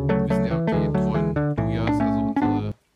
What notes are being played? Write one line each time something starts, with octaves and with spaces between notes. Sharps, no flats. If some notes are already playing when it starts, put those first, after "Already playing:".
Already playing: D2 C#3
F#3 A3
F#3 A3
E3
A3
D2 D3 E3 G#3
F#3 A3
E3 G#3
D3
B1 A2 E3
D4
A3 C#4
C#4
G#1 G#2 B3 D4